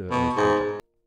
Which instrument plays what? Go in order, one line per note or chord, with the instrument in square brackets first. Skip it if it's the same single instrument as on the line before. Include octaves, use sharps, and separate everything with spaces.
[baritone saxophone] B2
G#2